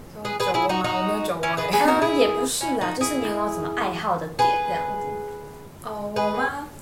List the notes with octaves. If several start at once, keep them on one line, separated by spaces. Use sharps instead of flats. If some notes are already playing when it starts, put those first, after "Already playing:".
G#4 B4
G#4 B4
E4 G#4
D#4 F#4
D#4 F#4
C#4 E4
G#4 B4
G#4 B4
F#4 A#4
E4 G#4
C#4 E4
D#4 F#4
E4 G#4
G#4 B4
G#4 B4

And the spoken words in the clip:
酒窝吗？我没有酒窝哎。啊，也不是啦，就是你有没有什么爱好的点这样子？哦，我吗？